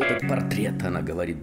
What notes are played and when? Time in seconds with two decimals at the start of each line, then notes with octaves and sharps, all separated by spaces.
0.01 F4 B4 C#5 D5 E5 F5
0.22 C#3 F#3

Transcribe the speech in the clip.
этот портрет? Она говорит